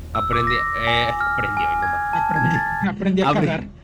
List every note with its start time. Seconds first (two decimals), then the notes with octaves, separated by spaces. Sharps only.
0.15 E6
0.33 D6
0.47 A#6
0.87 G#5
1.21 F6
1.57 G#5
1.82 G#6
2.13 A5
2.36 G#6
2.55 A6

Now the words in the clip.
Aprendí, eh, aprendí hoy nomás. aprendí, aprendí a Abrí- cagar